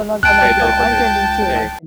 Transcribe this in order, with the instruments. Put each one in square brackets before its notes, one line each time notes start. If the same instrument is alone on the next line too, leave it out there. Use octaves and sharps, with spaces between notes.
[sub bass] C#2 [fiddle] G5 A5 [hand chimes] F#6 D7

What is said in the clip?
对对，完全理解。对，